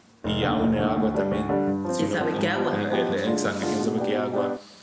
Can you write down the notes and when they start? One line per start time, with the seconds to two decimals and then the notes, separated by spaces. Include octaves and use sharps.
0.24 F1
0.42 D#2 D3
0.60 F1
0.78 D#2 D3
0.96 D2
1.14 D3 G3 D4
1.31 D2
1.49 D3 G3 D4
1.67 G2
1.84 F3 C4
2.02 G2
2.20 F3 C4
2.38 G#2
2.56 F3 B3 D#4 G4
2.73 G#2
2.91 F3 B3 D#4 G4
3.09 G2
3.26 D3 G#3 D4 F4
3.45 G2
3.62 D3 G#3 D4 F4
3.80 B2
3.98 B3 D4 G4
4.15 B2
4.33 B3 D4 G4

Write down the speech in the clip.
Y aún el agua también. ¿Quién sabe como, qué agua? Uh, exacto, quién sabe qué agua.